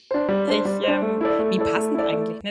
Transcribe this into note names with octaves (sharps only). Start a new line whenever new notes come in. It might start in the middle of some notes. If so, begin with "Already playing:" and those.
D4 C5
G3
D4 C5
G3
D4 C5
A3
E4 A4 D5
A3
E4 A4 D5
A3
E4 A4 D5
A3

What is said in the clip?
Ich, ähm, wie passend eigentlich, ne?